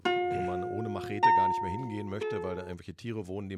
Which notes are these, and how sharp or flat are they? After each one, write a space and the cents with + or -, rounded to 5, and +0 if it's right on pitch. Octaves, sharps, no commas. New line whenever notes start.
F4 +40
A#5 -30
A4 -35